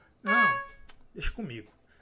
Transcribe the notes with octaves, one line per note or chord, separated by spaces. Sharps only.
C#5